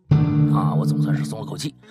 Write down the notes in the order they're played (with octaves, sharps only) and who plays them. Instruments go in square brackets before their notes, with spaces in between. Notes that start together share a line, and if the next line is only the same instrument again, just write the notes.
[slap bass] D3 D#3 A3 D4